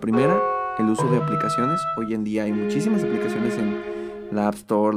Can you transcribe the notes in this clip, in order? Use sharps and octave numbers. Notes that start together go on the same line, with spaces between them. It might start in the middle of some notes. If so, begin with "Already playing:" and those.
F#4 G#4 C5
D3 D#3
E5
G#3 F4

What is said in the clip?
primera, el uso de aplicaciones. Hoy en día hay muchísimas aplicaciones en la App Store,